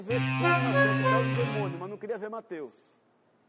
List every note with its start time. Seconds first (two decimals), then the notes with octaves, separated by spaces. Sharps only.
0.10 C3
0.42 F4
0.72 C#5
1.03 C5
1.34 C#3